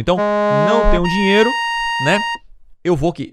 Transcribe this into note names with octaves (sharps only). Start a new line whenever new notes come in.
G#3
A#5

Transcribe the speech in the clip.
Então, não tenho dinheiro, né? Eu vou que.